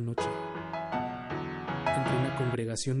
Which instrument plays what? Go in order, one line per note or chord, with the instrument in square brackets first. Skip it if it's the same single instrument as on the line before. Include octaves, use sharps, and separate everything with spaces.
[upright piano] F#2 E3 G#4 B4
F#2 E3
E5 G#5
C#2 B2 F#3 F#5 A5
E2 D3 F#3
E2 C#3 E3
E5 G#5
C#2 C#3 E3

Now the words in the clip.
noche, entre una congregación